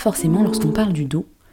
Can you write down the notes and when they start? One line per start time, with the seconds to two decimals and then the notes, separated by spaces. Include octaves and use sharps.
0.11 C#4
0.19 F4
0.27 A3
0.35 G#4
0.43 A4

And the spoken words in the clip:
forcément lorsqu'on parle du dos,